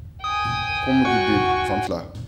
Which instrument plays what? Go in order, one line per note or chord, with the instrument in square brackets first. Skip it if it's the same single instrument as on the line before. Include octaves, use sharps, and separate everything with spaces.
[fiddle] G5 G#5 [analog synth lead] D#6
[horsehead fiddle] F#4 [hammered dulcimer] F#5 [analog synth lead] C#6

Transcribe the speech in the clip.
como lhe digo, vamos lá,